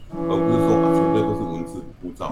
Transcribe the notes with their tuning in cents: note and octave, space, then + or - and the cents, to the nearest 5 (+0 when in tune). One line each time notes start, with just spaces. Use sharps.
E3 +20 C#4 +20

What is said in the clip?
而不是说啊纯粹都是文字枯燥。